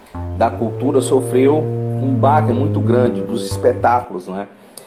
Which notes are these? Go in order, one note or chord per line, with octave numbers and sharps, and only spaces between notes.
F2
F#2
A2
A#2
A2
G#2
A2
G2
G2
G2